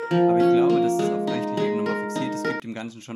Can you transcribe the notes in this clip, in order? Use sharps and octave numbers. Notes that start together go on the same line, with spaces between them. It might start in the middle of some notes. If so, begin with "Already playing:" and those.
Already playing: A#4
F3
C#4
A#3
G#3
D#4
G#3
A#4
D#4
A#4